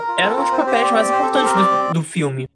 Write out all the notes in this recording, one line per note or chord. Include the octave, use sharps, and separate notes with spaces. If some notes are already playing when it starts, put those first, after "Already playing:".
Already playing: A#4
F4
C4 A4
F4 A#4
C4 C5
G4 C5
C4 D5
G4 D5
C4 C5
A4
G4
A4
C4 A#4
G4 D5
C4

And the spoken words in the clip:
eram os papéis mais importantes do, do filme.